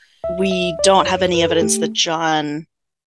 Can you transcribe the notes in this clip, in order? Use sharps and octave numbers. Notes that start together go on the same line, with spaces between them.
C#2 E5
C#2 E5
C#2 D5
F#2 C#5
F#2 B4
A4
A3 G4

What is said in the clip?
We don't have any evidence that John